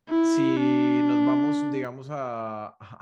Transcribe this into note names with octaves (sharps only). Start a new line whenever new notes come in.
E4
D4